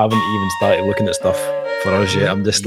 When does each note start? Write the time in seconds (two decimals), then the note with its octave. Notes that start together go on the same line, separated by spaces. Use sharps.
0.11 A#5 C#6
0.61 C#5
1.20 D3
1.66 A#4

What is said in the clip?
haven't even started looking at stuff for us yet. I'm just